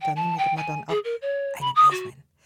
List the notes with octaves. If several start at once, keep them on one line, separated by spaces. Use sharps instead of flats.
G5
A5
G5
G#5
G#4
A#4
C#5
B5
D#6
F#4